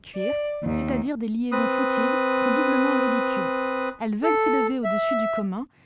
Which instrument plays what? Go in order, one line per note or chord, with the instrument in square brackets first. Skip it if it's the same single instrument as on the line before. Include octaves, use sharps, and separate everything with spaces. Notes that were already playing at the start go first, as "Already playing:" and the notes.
[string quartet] D5
D#2
[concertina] C4 B4 D#6
[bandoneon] A4
E5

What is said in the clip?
cuirs, c'est-à-dire des liaisons fautives, sont doublement ridicules. Elles veulent s'élever au-dessus du commun